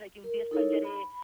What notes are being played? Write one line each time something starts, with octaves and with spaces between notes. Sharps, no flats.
A#4
D#4 E4 A4 A#4 C#5
B5